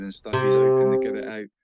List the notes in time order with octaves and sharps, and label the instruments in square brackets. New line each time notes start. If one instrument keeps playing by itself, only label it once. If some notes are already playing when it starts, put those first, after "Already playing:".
[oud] C3